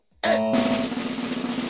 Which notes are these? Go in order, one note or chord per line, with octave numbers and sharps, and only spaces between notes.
A2 A#5